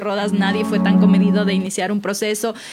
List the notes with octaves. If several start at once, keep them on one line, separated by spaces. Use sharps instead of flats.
F#2 F#3 A3 C#4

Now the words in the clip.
Rodas nadie fue tan comedido de iniciar un proceso